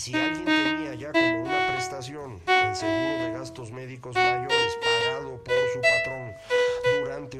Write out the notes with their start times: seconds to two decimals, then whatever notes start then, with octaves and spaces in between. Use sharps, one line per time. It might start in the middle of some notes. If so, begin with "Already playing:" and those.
0.14 D#4
0.47 D#4
1.15 E4
1.47 F#4
2.48 F#4
2.82 E4
4.16 F#4
4.50 A#4
4.82 A#4
5.49 B4
5.84 E5
6.50 B4
6.84 B4